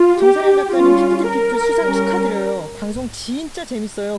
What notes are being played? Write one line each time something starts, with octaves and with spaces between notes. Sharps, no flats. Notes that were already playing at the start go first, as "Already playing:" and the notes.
Already playing: F4
G4
G3 C#4 F4
A#4
G3 C#4